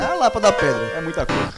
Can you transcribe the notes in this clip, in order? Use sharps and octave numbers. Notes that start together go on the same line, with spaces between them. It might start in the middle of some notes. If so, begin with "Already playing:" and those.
C5
B4 D#5 F5
A#4 C5 D5 C#6 G6 G#6
E2 G2 C3 E3 D4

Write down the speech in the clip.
É a lapa da pedra. É muita coisa.